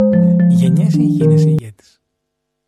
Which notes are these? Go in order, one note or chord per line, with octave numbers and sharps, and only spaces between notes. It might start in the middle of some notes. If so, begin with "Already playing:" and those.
Already playing: G#3 C5
F3
F3
D#3
D4
D#3 A#4